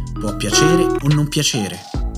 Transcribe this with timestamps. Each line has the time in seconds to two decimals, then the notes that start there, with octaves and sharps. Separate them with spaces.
0.16 D#4
0.51 E4 F#4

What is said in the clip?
può piacere o non piacere,